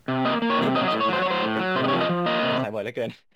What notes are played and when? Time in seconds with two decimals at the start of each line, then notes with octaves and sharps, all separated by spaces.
0.08 C3
0.25 A#3 D#5
0.42 A#3
0.50 C#5
0.59 C3
0.75 F#3 D#5
0.88 D#5
0.92 A2
1.00 C#5
1.09 F#3 C5
1.22 C#5
1.26 F#3 C5
1.42 A2
1.59 F#3
1.76 C3 C5
1.84 D#5
1.88 C#5
1.93 F3
2.01 D#5
2.09 F3
2.26 A#3 D#5
2.43 C3